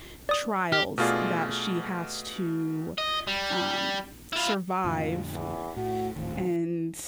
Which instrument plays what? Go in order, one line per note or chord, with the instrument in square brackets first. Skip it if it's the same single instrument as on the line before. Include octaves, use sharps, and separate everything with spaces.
[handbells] D5 D#6
[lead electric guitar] G4 [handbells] F6
[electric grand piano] B2 A3 F4 G#4 D5
[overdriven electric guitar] D#5
G3
E4 F4
[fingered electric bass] F2 A2 D3 [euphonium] F4
[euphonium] E2
[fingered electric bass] A2 [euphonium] F#4
[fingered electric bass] D#1 A2 D#3 [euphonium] F3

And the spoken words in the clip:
trials that she has to um, survive. And